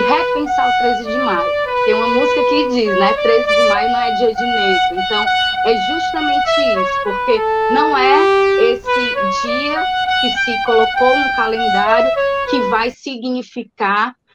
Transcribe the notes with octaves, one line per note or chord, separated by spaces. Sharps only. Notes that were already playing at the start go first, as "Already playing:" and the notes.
Already playing: B4
F#5
D5
D5
B4
C#5
D5
D5
F#5
F#5
F#5
F#5
F#5
F#5
E5
C#5
B4
A4
G4
B4
C#5
D5
F#5
F#5
G5
F#5
G5
F#5
E5
C#5
B4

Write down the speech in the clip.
repensar o 13 de maio. Tem uma música que diz, né? 13 de maio não é dia de negro. Então, é justamente isso, porque não é esse dia que se colocou no calendário que vai significar